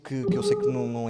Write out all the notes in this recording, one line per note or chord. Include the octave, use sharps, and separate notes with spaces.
G4
F#3
G#4